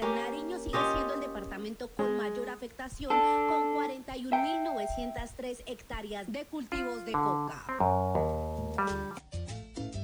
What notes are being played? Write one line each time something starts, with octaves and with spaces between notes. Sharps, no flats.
A#3 C#4 G4
C#4 F4 G4 D#5
G#3
D4 A4
E5 G5
F4
D3
C4
F#2
D#2
G3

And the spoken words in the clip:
Nariño sigue siendo el departamento con mayor afectación con 41.903 hectáreas de cultivos de coca.